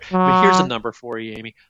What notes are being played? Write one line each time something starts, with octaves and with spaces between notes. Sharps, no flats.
F#3